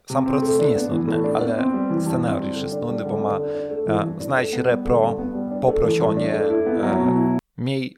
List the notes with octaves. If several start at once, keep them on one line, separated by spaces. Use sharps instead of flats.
C3
C4
A3
D4
B3
E3
A2
D4
B3
C4
G3
E3
G2
C4
G3
D3
D4
G3
D3
D3
D4
D4
A3
E3
G2
D4
A3
B3
G3
D3
G2
B3
G3
D4
A3
E3
G2
D4
A3
E4
B3
F#3
B2
E4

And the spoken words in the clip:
sam proces nie jest nudny, ale scenariusz jest nudny, bo ma znajdź repro, poproś o nie, miej